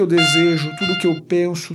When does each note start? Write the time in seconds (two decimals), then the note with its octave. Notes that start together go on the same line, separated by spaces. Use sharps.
0.17 F5
0.81 F5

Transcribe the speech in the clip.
eu desejo, tudo que eu penso,